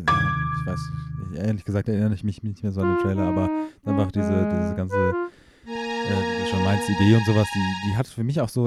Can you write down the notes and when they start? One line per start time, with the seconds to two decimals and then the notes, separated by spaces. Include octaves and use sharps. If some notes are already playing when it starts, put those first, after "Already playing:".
0.08 D#2 C3 D#3 D6 G#6
2.82 F4
3.16 D#4
3.86 C#4
4.16 G#3
4.92 B4
5.12 F4
5.65 A#3 G#5 A#5